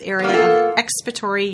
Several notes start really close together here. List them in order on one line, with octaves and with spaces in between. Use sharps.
B3 A#3 F4 A4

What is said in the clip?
area of the expiratory